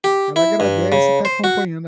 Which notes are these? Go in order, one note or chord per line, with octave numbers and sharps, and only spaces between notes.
G4
E4
G2
C#3
C5
F#4